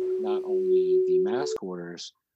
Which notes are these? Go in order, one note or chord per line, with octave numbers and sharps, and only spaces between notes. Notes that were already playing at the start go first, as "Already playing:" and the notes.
Already playing: F#4
A4